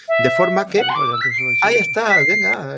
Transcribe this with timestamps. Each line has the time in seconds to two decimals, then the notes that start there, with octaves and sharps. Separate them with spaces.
0.08 E5
0.78 F#5
0.89 C6
0.95 D6
1.13 E6
1.21 B6
1.30 C7
1.38 D7
2.10 B6
2.17 C7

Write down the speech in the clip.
De forma que el royalty, eso lo he dicho ahí está, venga.